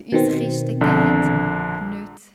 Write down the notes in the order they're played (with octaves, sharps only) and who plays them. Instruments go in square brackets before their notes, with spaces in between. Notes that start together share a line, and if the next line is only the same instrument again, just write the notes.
[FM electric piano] B2 D#3 C4
[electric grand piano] A#1 D3